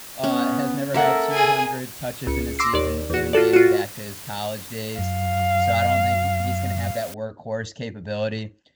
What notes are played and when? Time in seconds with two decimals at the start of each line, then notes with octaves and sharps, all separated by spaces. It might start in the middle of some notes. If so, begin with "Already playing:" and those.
0.23 B3 C#4
0.94 A#3 A4 A#4 E5 F#5
1.31 G#4 G#5
2.27 C#2 C#7
2.59 C6 D6 E6 A#6 C7
2.73 D#2 D5
3.10 E2 F#4
3.33 F4 F#4 A4 D5
3.53 F4 F#4
4.98 F#2 F5